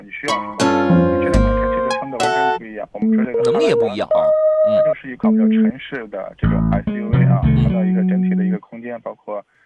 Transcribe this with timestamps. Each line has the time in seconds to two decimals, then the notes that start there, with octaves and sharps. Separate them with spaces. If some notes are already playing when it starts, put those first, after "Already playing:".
0.28 G#2 B5 C#6
0.60 G2 C#4 F4 A4
0.90 F2 C5
1.34 G#1 A#3
1.91 G#5
2.20 F#4 A4 E5 F#5
3.02 A3
3.34 A#4
4.11 D#5
5.24 A3
6.43 A1
6.87 G#3
7.13 C3 F3 F#3
7.42 C2 D#3 A3
7.70 F#3